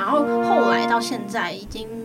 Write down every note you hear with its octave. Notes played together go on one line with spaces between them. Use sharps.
A#3 F4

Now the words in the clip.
然后后来到现在已经